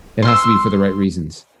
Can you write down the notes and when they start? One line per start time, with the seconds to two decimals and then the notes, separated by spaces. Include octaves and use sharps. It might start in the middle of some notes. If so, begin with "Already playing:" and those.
0.22 C6
0.25 F6
0.28 E6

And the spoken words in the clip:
It has to be for the right reasons.